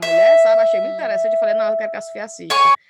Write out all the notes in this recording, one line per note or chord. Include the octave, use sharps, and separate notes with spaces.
E5
C#5 G#5 C#6 D6